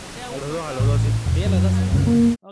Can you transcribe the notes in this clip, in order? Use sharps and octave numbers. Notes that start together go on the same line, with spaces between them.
A1
E1
F#2
C2 F#2 C#3
A#3